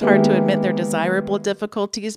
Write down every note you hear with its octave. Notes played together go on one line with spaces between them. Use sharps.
D#3 G#3 A#3 B3 E4 G4